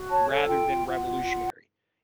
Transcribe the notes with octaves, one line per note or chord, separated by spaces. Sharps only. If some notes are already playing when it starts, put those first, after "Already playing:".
Already playing: F#4
C#5 A5
A4 G#5
F4 G5
F4
F4 F#5
F4
F4